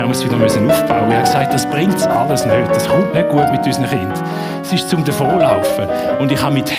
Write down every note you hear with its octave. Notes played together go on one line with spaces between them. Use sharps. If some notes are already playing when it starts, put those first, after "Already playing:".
Already playing: C3 F#3 C5
C3
D#3
C#5
A3 C5
D4 E5
A#2 F5
F#3 G5
F#5
B3
F5
D4 F#5
D#3
F#3
E5
C#4 F5
F#4 D#5
D5
E3 C#5
A3 C#5
A#3 C#5
D#4
D5
D3
F#5
F5
F#3
C#4
F#4
E3
G#3
C#4
F#4
E3
G#3
F#5
D#4 F5
E5
G4 D#5
C#5
G3 D5
B3 D#5
D#5
C4 D5
D#4
D3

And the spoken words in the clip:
auch wieder müssen aufbauen. Ich habe gesagt, das bringt's alles nicht, das kommt nicht gut mit unseren Kindern. Es ist zum Davonlaufen und ich habe mit